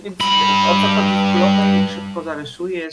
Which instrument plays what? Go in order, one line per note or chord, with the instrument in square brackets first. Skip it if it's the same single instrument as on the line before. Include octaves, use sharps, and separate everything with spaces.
[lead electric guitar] G2 B5